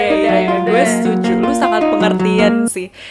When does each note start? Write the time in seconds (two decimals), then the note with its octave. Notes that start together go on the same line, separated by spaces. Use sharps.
0.10 D#4
0.29 F#3
0.48 F4
0.67 F#3
0.86 A#3
1.05 F#3
1.24 A#3
1.43 F4
1.63 F4
1.81 D#4
2.00 F#3
2.19 F#3
2.38 A#3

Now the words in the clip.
Ya iya udah, iya, ya gue udah. setuju. Lu sangat pengertian sih.